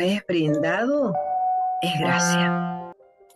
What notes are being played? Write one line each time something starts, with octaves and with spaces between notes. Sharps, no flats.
D5
F#5
F3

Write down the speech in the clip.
es brindado es gracia.